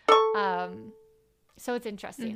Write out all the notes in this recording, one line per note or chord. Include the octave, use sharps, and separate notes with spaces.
A4 C#6